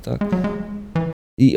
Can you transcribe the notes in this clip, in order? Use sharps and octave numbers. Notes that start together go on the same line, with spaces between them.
G#3
F#3
G#3
E3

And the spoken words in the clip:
tak? I